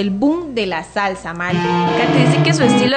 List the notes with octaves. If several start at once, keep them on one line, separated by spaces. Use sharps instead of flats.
F3
A#4
E4 F4
D3 D#3 D#4
C3 G#3 B3 G#4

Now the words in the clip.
el boom de la salsa, Mari. Dice que su estilo